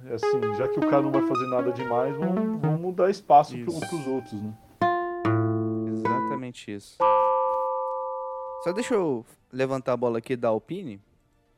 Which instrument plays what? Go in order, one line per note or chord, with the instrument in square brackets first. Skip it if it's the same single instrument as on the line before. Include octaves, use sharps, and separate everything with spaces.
[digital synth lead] G#4
G#4
D#4
E4
D#6
C#4
A#4
F#3
A3
D#3
[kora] G5
F4
A2
B4
[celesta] C5 A5 B5 D6